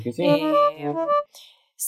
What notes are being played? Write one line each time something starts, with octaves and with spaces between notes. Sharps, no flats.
D4
D#4
D5
D3
E4
D5